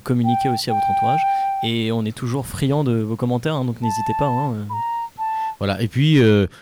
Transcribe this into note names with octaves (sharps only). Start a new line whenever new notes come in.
G5
G5
A5
B5
A#5
A5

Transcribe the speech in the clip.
communiquer aussi à votre entourage. Et on est toujours friand de vos commentaires, hein, donc n'hésitez pas. Hein. Voilà. Et puis, euh,